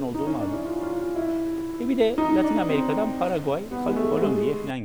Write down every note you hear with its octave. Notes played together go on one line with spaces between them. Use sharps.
D#4
C#4
D4
E4
F4
F4
F4
E4
D#4
D4
C4
B3
G#3
A3
G#3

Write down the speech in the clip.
olduğu malum. E bir de Latin Amerika'dan Paraguay, Kolombiya falan